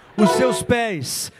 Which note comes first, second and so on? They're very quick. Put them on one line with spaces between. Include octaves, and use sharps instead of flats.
F4 E5 B4 F#4 A4